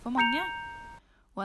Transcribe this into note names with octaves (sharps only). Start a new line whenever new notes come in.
A#5 G6 C#7 F7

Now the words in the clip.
for mange og